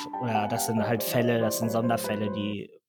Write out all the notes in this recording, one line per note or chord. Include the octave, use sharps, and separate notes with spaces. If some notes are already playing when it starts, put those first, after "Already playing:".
Already playing: D4 A5 B5
G5 A5
B3
A5
F#5 G#5
B3
F5 G5
G3 C#5 D#5
C5 D5
E3
C#5 D#5
E3
C5 D5
F#3 B4 C#5
C5
A2
B4
F#3
C5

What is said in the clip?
ja, das sind halt Fälle, das sind Sonderfälle, die